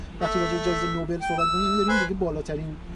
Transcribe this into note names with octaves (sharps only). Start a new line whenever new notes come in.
A3 E5
G5
E6
B4 C5 G#5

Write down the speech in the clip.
وقتی راجع جایزه نوبل صحبت کنیم یعنی داریم دیگه بالاترین